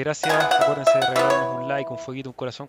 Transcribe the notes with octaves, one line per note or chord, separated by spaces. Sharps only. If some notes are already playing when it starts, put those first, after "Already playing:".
F#5
E3 G#3 B3 G#5
F#5
F#5
E5
E5
F#5
E3 B3 E5
C#5